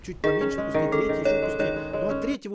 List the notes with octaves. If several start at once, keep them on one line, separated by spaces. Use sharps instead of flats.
D#3 G#4
C#4
G#3
D#3
C#4 A4
D#3
D#3 C#5
G#3
D#3 C#5
G#3
G#3
C#4